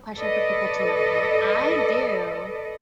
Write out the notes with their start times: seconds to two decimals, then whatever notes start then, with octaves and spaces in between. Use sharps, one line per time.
0.18 A4 B4 D5 D#5